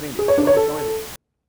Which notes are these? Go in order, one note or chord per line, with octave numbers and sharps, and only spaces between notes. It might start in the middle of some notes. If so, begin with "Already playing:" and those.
G#4
C#5
D4
C#5
A4